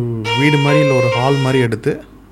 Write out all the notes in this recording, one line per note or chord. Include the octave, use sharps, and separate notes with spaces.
A#4
C5
A#4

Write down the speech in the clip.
வீடு மாதிரி இல்லை ஒரு ஹால் மாதிரி எடுத்து